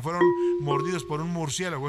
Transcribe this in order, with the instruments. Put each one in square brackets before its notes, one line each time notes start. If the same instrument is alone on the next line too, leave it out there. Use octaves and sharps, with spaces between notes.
[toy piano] F4
G4